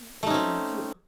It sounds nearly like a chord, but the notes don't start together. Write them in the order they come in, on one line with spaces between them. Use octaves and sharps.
A3 D#4 C#4 C4